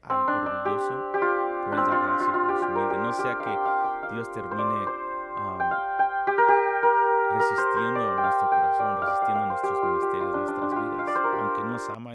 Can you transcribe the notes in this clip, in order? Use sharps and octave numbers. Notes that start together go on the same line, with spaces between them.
C4
D4
D4
G4
G4
F4
D4
C4
F4
F4
F4
G4
G4
A#4
G4
G4
F5
G5
F5
G5
F5
C5
D5
C5
G5
F5
G5
G4
A#4
G4
A#4
A#4
C5
C5
D5
G5
F5
G5
D5
F5
D5
F5
F5
C5
G4
F4
G4
F4
D4
D4
D4
F4 G4
F5
D5
C5
A#4
G4